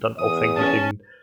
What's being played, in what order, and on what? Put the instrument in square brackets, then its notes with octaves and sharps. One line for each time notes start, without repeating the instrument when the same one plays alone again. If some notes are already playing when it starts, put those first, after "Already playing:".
[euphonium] E2 [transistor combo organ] D#6
[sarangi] C#4 [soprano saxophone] A5